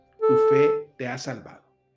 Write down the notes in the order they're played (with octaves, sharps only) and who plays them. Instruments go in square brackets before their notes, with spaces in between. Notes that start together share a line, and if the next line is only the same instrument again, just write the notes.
[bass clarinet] A4